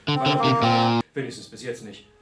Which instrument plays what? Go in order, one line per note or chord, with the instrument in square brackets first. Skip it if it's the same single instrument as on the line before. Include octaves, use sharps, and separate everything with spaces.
[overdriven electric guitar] D3
[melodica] C4
[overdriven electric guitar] D3
[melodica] A#3
[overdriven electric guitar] C3
[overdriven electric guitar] A#2 [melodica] C4